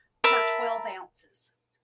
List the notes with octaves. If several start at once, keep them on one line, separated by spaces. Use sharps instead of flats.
A#4 E5 A5 B5